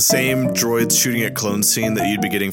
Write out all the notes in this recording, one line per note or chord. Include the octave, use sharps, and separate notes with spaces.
D#3 F#3 A#3 E5
D#5
F#2 D5
D#3 F#3 A#3
C3
F3 A#3
C3 E5
F5
F3 A#3 F#5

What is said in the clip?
same droids shooting at clone scene that you'd be getting